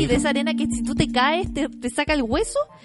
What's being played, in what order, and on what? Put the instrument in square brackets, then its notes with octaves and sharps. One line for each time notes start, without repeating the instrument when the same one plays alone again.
[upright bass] A#3 D4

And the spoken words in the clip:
sí, de esa arena que si tú te caes te, te saca el hueso,